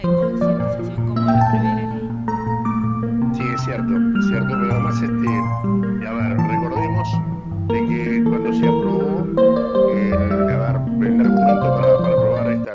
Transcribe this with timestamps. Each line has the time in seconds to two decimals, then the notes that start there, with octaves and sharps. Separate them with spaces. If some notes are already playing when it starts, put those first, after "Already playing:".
0.04 F3 C5
0.22 A#3
0.41 F3 D5
0.60 A#2
0.79 F3
0.98 A#2
1.16 A#3 E5
1.28 G5
1.35 A#2
1.41 A5
1.53 A3
1.72 A3
1.91 A#2
2.10 A#2
2.28 A3 A#5
2.47 A#2
2.65 A3 D6
2.84 A#2
3.03 A#3
3.22 C3
3.40 C3 E6
3.59 C3
3.78 A#3
3.96 A#3
4.15 G3 F6
4.34 C3
4.52 G3 E6
4.71 A#2 D6
4.90 A#3
5.08 A#3
5.27 A#2 C6
5.46 A#2
5.64 G3
5.83 A#3
6.01 A#3
6.20 A2
6.38 E3 A5
6.58 E3
6.76 A2 A#5
6.95 A2
7.13 E3
7.32 E3
7.51 G2
7.70 A#3 A#4
7.88 E3
8.06 A#3
8.26 E3 A4
8.45 A#3
8.63 E3 A#4
8.82 G3
9.00 G3
9.19 E3
9.37 A#3 C5
9.56 A#3 D5
9.75 G3 C5
9.94 G3
10.12 F2 D5
10.30 G3 E5
10.50 C3
10.68 C3
10.87 A#3
11.06 A#3
11.24 G3 F5
11.37 F5
11.43 G3
11.49 D5
11.61 C3 C5
11.73 D5
11.80 C3 C5
11.94 D5
11.99 F3 C5
12.18 A#2
12.36 A#3 D5